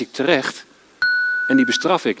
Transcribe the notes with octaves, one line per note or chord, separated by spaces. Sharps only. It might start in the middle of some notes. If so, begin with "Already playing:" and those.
F#6